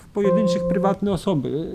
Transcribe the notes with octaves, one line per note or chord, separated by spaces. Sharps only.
F3 C5